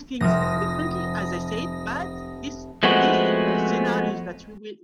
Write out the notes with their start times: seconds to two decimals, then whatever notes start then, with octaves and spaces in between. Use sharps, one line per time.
0.21 F1 F3 D#6 A#6
2.83 F3 G#3 A3 B3 C4 F#4